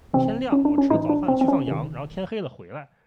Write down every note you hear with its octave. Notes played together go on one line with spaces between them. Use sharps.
C3 E3 C4
C#4
D4
C#4
A2 E3 D#4
D4
C4
C4
C#4
C3 D#3